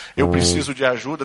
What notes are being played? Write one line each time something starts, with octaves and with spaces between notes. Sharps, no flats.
F2